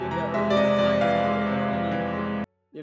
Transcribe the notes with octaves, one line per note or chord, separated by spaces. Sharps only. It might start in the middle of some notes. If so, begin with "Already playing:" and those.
Already playing: F2 C3 E3 G#3 G#5 A5
E3 A#5
G#3 E5
D5
C3 D#5
F2 D5
E3 F5
G#3
C3
F2
E3
G#3